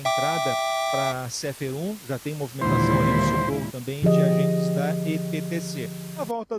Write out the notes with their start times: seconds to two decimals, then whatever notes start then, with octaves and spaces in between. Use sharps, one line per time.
0.05 E5 G5 D6
2.61 D#2 A#2 D3 E3 G#3 E4 C5
4.02 D3 F3 G4 G#4 D#5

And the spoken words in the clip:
entrada para Cefer 1, já tem movimentação ali de socorro também de agentes da EPTC. A volta